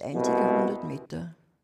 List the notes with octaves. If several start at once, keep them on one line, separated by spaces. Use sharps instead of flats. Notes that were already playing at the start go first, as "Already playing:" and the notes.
C2 B2